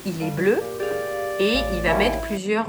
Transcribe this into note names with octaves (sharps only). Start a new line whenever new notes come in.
G3 A4 F5
A#2 G4
G4 G#4 D5 F5
A1 C#3
D#2 C#4 E4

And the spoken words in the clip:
il est bleu et il va mettre plusieurs,